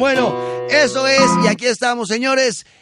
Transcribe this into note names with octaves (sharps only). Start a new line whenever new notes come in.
B2 B3 F4
F3 G#3 C4 B5 D#6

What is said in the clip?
Bueno, eso es, y aquí estamos, señores.